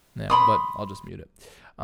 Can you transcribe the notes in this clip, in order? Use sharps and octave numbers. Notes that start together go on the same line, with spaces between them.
B5 C6 D#6